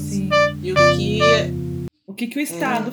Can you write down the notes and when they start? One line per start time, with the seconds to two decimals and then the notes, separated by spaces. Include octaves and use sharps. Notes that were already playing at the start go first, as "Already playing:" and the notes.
Already playing: F2 D3 G#3 D4
0.32 D5
0.76 F2 C#3 F3 B3 F4 D5
1.21 D5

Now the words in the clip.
Sim. E o que. O que, que o Estado é.